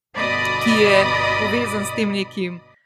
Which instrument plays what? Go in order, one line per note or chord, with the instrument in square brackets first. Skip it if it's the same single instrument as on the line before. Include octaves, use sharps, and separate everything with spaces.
[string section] G1 B2 D5 D#5 B5 D#6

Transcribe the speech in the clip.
ki je povezan s tem nekim.